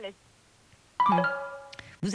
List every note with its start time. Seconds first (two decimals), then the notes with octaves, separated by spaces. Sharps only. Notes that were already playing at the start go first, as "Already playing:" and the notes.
1.00 B5
1.06 D6
1.12 G#5
1.18 C#5
1.24 F6